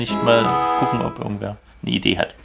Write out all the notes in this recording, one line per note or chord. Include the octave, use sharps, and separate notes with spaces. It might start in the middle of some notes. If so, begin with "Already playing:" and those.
G#3 C#4 E4 G#4
B3 G#4 F#5 A5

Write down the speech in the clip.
ich mal gucken, ob irgendwer eine Idee hat.